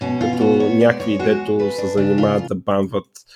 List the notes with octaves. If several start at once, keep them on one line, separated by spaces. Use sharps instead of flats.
B2 C#4
F4
F4
B3 F#4
C#5
G#3 D5
C#5
G#3 F#4
A3 B4
D4
C#3 D4
F4